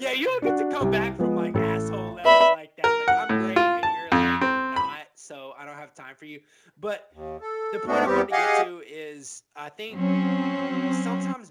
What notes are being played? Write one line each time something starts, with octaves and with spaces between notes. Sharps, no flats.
D4 F#4 F#5
C2 C3
F3 G#3 B3
A1 A4
B4 D5 E5 B5
A#4
F#5
A2
F4
A5
F2
C4
B5
D#2
A4
G#2 A3 B3 D4 F#4
E2 G3 B3 C4 G4
G4 G#4 D#5 F5 F#5 G#5
F#3 C4 C#4